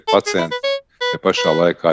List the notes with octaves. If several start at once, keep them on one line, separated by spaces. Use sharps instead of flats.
A4
G#4
E4
B4
C#5
B4
B4